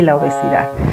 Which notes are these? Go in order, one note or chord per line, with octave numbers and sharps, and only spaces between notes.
C#3